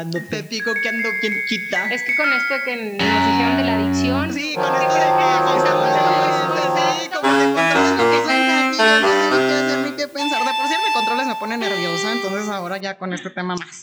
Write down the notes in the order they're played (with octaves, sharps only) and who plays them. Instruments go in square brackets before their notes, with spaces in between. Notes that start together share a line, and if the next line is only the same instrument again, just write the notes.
[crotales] A#6
G#6
C#7
C7
C#7
B6
C#7
F6
[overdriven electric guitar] F#2
[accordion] D#3 F3 F#3
[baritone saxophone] C#3
E3
F#2
A#2
C4
A3
G2
C3
[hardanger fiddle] A5
G4